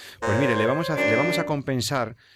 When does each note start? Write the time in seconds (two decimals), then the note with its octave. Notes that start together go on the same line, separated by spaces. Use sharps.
0.22 A#2 C5 C#5
0.96 F#2 D4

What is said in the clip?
pues mire, le vamos a, le vamos a compensar